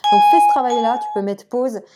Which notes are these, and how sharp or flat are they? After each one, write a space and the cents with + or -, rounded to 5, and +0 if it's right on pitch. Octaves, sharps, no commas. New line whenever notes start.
G#5 -5
G#5 +30